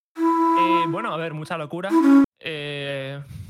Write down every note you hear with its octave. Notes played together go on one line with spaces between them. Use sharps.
E4
E4
C#4